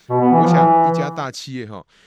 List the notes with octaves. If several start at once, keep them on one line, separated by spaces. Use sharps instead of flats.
B2
B3
E3
F3
E3